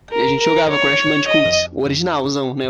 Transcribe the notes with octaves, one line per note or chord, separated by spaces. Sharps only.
A#4
A#4
C#5
D#5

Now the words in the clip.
e a gente jogava Crash Bandicoot, o originalzão, né?